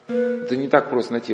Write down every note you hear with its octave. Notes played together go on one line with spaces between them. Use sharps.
A#3 B4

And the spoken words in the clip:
Это не так просто найти.